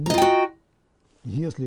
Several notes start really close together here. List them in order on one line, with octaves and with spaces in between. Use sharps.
A#5 D#5 F4 G5 F#4